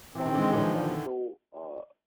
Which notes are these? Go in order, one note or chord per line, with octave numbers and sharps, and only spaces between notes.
E3 C4
D#3
D3 E3 G#3
E3
D#3 F3
D3